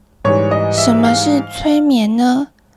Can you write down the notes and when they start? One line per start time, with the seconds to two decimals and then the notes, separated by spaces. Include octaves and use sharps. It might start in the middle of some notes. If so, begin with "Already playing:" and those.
0.25 G#2 E3 G3 C#5
0.51 D#5
0.78 E5
1.05 F5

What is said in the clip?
什么是催眠呢？